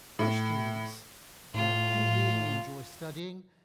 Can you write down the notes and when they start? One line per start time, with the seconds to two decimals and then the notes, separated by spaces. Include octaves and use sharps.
0.19 A2
1.54 A2 F4